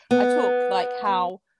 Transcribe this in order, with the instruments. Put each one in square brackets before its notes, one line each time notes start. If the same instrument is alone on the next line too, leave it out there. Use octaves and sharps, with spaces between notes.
[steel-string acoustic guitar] B3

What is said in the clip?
i talk like how